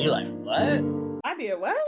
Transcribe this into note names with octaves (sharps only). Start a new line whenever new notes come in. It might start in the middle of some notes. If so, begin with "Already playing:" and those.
Already playing: G#2 F3 A#3 D4
G2 D3 G3 A#3